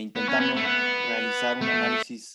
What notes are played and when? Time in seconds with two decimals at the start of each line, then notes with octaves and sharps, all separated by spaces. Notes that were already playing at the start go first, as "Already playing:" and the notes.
0.16 B3
0.29 C#4
0.40 B3
0.57 A3
0.65 B3
1.61 A3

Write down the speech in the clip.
intentando realizar un análisis